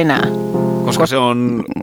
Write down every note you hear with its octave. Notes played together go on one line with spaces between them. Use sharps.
C3 F3 G#3
C3 F3 G#3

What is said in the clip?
enää. Koska se on